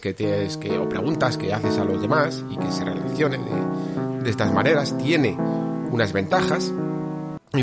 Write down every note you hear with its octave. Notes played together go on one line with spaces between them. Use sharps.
D#3
A3 D#4 F#4 A4
D#3
A3 D#4 F#4 A4
C3
D#3 F#3 C#4 F#4
C3
D#3 F#3 C#4 F#4
C3
E3 A3 C4
C3
E3 A3 C4
D#3
F#3 C4 F#4
D#3